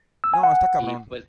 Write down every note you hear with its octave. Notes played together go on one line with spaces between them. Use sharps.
E6
G#5
F#5